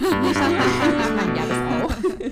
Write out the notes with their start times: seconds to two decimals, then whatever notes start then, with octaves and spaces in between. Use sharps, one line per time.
0.12 G2
0.35 G2
0.59 B2
0.82 D4
1.04 A3
1.27 B2
1.51 B2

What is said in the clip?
nicht nur, ich meine, ja, das auch.